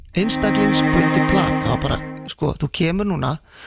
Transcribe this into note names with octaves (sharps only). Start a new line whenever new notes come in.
D#3 C4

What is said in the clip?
einstaklingsbundi plan það var bara, sko, þú kemur núna